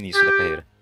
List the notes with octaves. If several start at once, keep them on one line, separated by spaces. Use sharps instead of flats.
G4